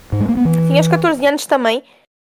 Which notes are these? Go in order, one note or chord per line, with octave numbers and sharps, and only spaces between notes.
G#2
G#3
A#3
B3
E3